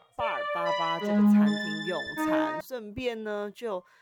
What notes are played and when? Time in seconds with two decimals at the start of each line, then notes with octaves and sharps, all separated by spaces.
0.20 D5
0.65 B5
1.01 G#3
1.46 A6
2.16 D#4